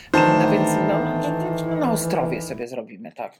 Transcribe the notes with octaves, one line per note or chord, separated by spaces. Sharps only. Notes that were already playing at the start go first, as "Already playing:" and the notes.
A2 D#3 E3 D4 C5 A5 A#5 E7